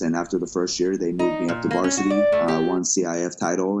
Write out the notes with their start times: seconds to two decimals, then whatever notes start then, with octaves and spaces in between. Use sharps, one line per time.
1.19 D#4
1.48 A#2
1.71 A#3
1.84 C#4
1.97 F#4
2.10 D5
2.32 A3
2.48 G4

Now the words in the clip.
And after the first year, they moved me up to varsity, uh, won CIF title,